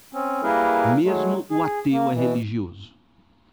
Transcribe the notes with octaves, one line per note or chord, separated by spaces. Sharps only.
C4 C#4
G3 A#3 E4 G#4 A#4 B4
F#3 G#3 A3
G#4
A#3
B2 E3